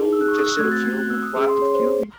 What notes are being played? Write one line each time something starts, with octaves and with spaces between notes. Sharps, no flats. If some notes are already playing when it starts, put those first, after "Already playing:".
Already playing: D#4 G#4
E6
F#6
C#6
D#6
E6
F#6
A3 C4 F#4 G#6
A6
G#6
F#6
E6
D#6
C#4 G#4
C6
C#5
C5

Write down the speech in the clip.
um terceiro filme, um quarto filme,